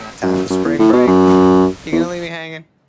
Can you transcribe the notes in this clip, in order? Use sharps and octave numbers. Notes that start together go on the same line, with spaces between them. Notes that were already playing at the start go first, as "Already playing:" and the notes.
F#2
F#2
E2
A2
B2
F#2
E2